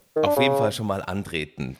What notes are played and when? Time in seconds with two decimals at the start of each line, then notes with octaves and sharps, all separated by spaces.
0.16 D#3
0.26 D4
0.36 C#3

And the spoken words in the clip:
auf jeden Fall schon mal antreten.